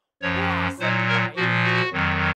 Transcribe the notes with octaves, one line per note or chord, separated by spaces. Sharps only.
F#2 F3 C#5
A#2 F#3 C5
A#4
A#2 F3 F#4
F#4
F2 D#3 F#3